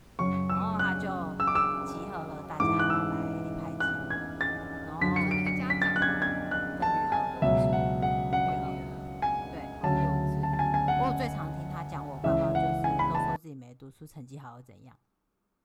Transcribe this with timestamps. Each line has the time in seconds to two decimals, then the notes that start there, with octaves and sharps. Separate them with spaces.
0.19 F#2 C#3 F#3 C#6
0.49 E6
0.79 F#6
1.40 E6
1.47 D6
1.55 E6
2.60 G#2 E3 D6
2.79 F#6
2.90 E6
3.80 F#6
4.10 G#6
4.41 A6
5.01 F#2 D3 F#3 B6
5.16 C#7
5.31 D7
5.47 C#7
5.70 B6
5.82 A6
5.96 F#6
6.02 G#6
6.22 G#6
6.51 F#6
6.82 A5
7.12 G#5
7.42 C#2 B2 F#3 E5
7.73 F#5
8.02 F#5
8.33 F#5
9.22 G#5
9.83 D2 C#3 F#3 A5
10.43 A5
10.53 A5
10.59 G#5
10.74 G#5
10.88 F#5
12.24 C#2 C#3 E3 E5
12.55 F#5
12.84 G#5
12.99 B5
13.15 A5